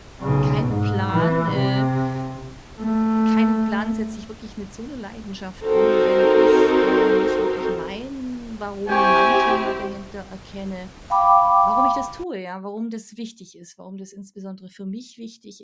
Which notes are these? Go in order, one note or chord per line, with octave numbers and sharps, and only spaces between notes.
B1 C#3
G#2
E3
C3
A3
C4 D#4 F#4 A4 A#4 C5
C4 E4 G4 G5 G#5 C#6
F5 G5 B5 D6